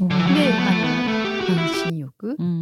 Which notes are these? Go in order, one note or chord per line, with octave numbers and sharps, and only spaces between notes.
D3
E3
F#3
G3
A3
B3
A3
B3
A3
G4
F#4
E4
G4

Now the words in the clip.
であの半身浴